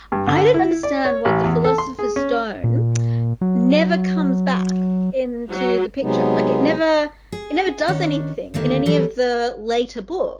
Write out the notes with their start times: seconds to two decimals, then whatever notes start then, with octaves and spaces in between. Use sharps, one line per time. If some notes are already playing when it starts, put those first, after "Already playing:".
0.12 G2
0.27 D3
0.54 E4
0.83 D5
1.05 C#5
1.25 A1
1.44 E2
1.64 A4
1.78 C6
1.99 G#4
2.16 C#4
2.64 A#2
3.41 F#3
5.52 F#3
6.02 C3 F#3 G#3 B3 D#4
7.32 G#4
7.88 D#3 C#4 D4
8.54 D#2 D3 D#3 A#3 E5
8.86 E3 F#3 G3 C#4 A4 A#4